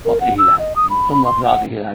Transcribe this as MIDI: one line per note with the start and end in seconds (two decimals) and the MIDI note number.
0.05 0.18 70
0.20 0.34 78
0.38 0.57 88
0.59 0.73 75
0.76 0.89 87
0.90 1.11 83
1.12 1.22 83
1.25 1.41 84
1.44 1.62 78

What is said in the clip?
وطئه لها. نعم. ثم فراقه لها